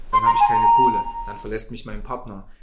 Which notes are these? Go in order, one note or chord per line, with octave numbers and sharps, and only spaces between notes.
C6
A#5
G#5
A#5